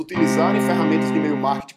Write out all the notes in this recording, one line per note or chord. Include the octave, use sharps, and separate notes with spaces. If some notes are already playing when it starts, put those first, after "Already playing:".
C3 G#3